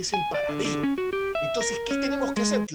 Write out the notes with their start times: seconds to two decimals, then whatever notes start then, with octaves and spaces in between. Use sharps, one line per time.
0.14 G#5
0.34 D5
0.49 D3
0.65 D3
0.83 C#4
0.98 F#4
1.13 G4
1.35 E5
1.61 A#4
1.91 C#4
2.37 G#3